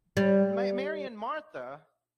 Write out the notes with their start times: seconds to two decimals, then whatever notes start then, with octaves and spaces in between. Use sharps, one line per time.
0.17 G3